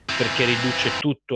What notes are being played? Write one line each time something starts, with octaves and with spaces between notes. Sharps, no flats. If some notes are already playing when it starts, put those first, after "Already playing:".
E3 C4